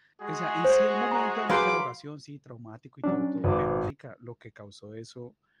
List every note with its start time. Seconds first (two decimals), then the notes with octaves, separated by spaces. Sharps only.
0.22 G#3 F#4 G#4
0.65 C5
1.11 A#5
1.50 F#3 G#4 B4 F5 B5 C6 D6 G6
3.04 F#3 C#4 D4
3.44 G#1 B4 C5 D6